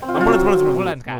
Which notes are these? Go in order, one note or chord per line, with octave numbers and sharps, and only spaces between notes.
C4
F4
C4
F4
F#3